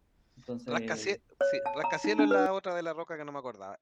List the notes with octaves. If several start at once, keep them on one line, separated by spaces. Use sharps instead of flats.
C#5
A5
A#5
D#4
D4
B4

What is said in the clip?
Entonces, Rascacie- sí, Rascacielos es la otra de la roca que no me acordaba.